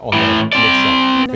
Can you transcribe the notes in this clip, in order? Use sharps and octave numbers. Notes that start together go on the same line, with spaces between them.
A2 E3
C4 D5